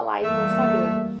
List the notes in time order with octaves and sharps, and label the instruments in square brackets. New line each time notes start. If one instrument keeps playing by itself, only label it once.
[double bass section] E2 G3 A#3 [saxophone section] A3 E5